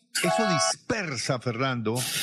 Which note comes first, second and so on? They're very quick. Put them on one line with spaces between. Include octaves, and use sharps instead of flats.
C#6 E5 F#5 G#5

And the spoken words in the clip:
eso dispersa, Fernando,